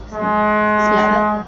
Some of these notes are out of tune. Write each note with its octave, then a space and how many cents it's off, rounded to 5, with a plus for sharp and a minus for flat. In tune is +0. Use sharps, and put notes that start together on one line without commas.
G#3 +30